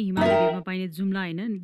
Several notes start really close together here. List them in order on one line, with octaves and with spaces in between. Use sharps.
D#4 E5 A#4 G5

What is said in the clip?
हिमाली भेगमा पाइने जुम्ला होइन?